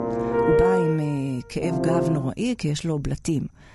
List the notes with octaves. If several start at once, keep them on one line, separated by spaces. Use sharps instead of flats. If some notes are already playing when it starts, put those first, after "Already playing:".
Already playing: C2 A#2 A#3
A#4
C2 C3 F3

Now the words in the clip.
הוא בא עם אה, כאב גב נוראי, כי יש לו בלטים.